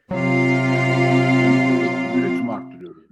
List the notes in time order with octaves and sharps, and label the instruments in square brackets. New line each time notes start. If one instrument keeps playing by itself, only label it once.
[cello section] C3 F4 F5 [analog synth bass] F#3